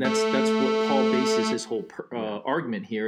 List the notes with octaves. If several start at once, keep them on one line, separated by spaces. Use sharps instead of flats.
A3 A4